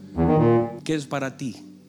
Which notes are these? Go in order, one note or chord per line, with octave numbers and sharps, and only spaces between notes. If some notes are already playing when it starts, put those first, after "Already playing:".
E2
D#3
A#2